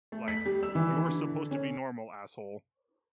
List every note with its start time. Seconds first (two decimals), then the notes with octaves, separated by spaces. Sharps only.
0.12 A3
0.28 B6
0.46 G3
0.63 E6
0.75 E3
1.09 D3
1.51 C#4